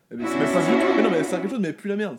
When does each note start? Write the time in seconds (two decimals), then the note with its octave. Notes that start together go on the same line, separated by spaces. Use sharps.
0.21 B3 C#4 D4 E4 F#4